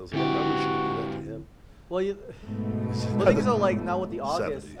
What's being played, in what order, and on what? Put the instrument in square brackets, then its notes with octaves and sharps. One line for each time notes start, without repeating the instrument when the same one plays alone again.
[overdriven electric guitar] G#2 G4 [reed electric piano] D3 C4 E4 [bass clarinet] F#4
[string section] G#2 B2 A3